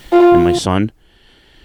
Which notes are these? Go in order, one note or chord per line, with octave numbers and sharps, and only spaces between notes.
F4